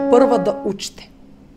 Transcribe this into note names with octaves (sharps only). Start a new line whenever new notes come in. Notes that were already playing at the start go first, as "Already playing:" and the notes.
Already playing: C#4